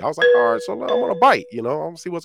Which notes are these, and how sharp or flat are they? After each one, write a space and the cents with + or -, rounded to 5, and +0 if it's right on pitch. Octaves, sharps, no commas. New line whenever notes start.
B4 -25
B4 -5